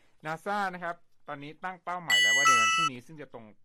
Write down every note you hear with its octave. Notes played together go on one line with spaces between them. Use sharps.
B6 F#7
E6 E7